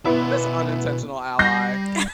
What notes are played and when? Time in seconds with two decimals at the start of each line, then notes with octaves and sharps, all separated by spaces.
0.05 B2 B3 E4 D5
1.39 G3 G6 A#6 C7